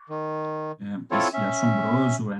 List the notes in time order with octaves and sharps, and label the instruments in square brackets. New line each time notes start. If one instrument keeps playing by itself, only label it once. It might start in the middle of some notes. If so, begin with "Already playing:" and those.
[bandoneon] D#3
C4 E4 F4 A4 C#5
C#4 E5